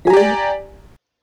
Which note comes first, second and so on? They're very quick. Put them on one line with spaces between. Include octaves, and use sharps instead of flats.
G#5 A#5 G4 D5